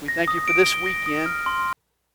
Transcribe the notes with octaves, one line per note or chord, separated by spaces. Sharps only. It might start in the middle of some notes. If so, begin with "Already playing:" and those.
A#6
D#6
D7
G7
A#6
D#6
F6
C6